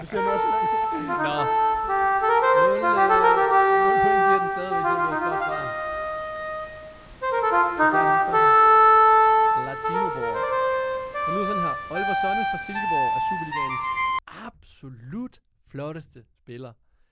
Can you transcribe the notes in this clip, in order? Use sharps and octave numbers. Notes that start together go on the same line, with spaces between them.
A#4
A4
F4
D#4
A4
G4
A4
A#4
C5
C5
F4
G4
A4
A#4
G4
G4
G4
F4
F4
D#4
F4
G4
F5
D#5
C5
A#4
A4
F4
D#4
G4
A4
A4
A#4
A#4
C5
D5
C5
D5
G5
A5
A#5
C6
D6
C6
C6